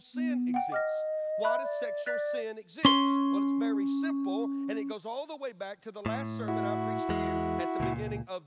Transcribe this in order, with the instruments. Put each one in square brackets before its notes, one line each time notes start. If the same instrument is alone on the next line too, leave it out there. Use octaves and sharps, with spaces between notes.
[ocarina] B3
[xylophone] F#5 G5
[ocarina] D#5 [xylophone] D6 F6 A#6
[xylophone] E5 B5 F#6
[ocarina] D5
[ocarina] D5 [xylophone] F#6 A6 B6
[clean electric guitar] C#4 C6
A2
[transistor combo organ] E4 F#4
[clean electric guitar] E2 G#3
C#2 A#2